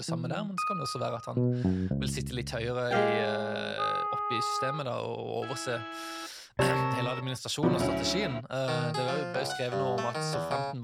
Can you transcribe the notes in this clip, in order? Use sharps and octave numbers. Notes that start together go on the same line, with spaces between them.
E3
D#6
B2
F#2
C#2
G#3 G4 F5 G5
G#4
E4 G#5
C3 G4 A#4 C#5 D5 A5 E6
B2 F3 F#3 D5
D2 F#3 C#4 E4
D#3
G#4
F3
C#2
F#5
G2
A3
D#3
E2
C#3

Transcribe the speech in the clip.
det samme der, men så kan det også være at han vil sitte litt høyere i, uh, oppe i systemet da, og overse hele administrasjonen og strategien. Uh, det ble jo skrevet noe om at Southampton